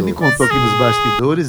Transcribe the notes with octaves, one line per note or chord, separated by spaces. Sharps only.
D5
A#4
G#4